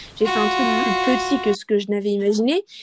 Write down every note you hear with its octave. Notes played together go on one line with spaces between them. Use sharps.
F4 F#4